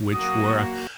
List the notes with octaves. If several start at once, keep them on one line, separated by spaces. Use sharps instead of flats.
F#3 A#3 F#4 D#6